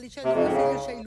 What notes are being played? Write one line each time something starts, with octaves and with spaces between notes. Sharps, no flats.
C3
F2
G#2
C#3